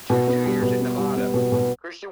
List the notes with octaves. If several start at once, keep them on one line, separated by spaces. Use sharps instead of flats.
B2
B3
G3
B2
B3
G3
B3
B2
B2